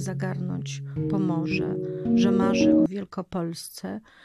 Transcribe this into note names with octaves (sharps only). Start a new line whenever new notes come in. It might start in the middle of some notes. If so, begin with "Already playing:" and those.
Already playing: C#3
D#3
F#3
A#3
F#3
C#4
D#4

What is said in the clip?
zagarnąć Pomorze, że marzy o Wielkopolsce,